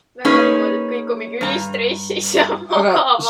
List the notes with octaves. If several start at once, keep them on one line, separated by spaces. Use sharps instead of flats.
A#3 C#4 D#4 G#4 B4 C#5
G2 A#5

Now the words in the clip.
väga niimoodi, et kõik on mingi ülistressis ja aga magamas.